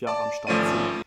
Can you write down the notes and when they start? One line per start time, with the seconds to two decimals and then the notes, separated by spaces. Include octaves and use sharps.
0.07 D5 A5
0.47 G#1 F3 A3 C#4 D5 D#7